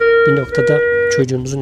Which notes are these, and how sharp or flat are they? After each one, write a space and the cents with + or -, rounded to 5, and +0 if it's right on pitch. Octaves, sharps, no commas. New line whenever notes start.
A#4 -10
A#4 +40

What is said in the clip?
bir noktada çocuğunuzun